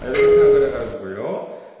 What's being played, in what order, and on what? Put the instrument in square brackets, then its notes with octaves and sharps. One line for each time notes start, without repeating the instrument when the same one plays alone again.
[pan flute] G#4